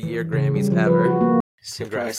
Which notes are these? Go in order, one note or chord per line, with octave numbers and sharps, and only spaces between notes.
E3
C#3
G3
F3
B4
F#4
A#3